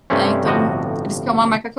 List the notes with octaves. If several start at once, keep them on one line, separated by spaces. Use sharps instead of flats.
G2 C3 A3 C4 C#4
G1 A2 C3 F3 F#4 D#5